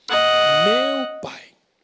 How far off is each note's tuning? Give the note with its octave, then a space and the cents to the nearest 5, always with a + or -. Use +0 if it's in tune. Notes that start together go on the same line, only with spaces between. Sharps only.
D#5 +0 F#5 +0